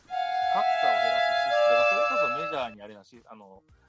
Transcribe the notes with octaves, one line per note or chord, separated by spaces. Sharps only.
F5 F#5 G#5
E5
D5 E6